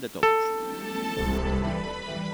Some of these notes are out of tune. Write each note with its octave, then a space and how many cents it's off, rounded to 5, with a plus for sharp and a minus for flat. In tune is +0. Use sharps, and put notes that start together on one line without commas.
A4 +10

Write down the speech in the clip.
de todos.